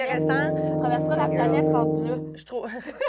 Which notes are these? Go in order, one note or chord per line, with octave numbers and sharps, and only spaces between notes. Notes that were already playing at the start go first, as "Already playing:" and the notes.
F2 D3 D#3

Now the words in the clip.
intéressant. On traversera la gueule. planète rendue là. Je trouve,